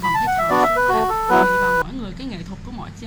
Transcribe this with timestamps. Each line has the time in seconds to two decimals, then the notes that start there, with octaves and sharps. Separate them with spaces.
0.03 B5
0.14 A5
0.27 F#5
0.38 E5
0.49 B3 D4 F#4 D5
0.63 E5
0.76 B4
0.89 A3 F#4
1.09 A4
1.29 F#3 B3 E4 B4